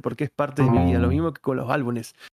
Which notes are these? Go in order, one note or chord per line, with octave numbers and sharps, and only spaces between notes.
C3
A#2
F2